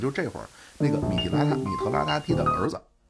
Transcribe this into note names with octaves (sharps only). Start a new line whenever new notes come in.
D3
A#1
F7
D3
C3
C6
G4
C6
F7
D#1
D#6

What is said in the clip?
就这会儿，那个米提拉他米特拉达梯的儿子，